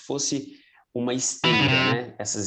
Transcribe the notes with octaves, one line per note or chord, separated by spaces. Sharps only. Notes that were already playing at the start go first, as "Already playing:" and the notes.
E3
B3
C#3
C3